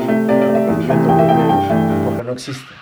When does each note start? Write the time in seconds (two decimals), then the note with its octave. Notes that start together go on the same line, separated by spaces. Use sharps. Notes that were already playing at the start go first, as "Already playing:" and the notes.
Already playing: C3
0.08 A3
0.28 C3 D5
0.42 D5
0.49 A3
0.55 E5
0.69 E2
0.89 C3 E3 A3
1.08 E2 G5
1.19 E5
1.29 C3 E3 A3 G5
1.39 A5
1.49 G2 G5
1.70 E3 A3
1.89 G2